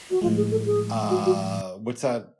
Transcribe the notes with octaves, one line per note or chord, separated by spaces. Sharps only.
F#4
A2 F3 G#3 F4
G#4
A4
G#4
F#4
F#4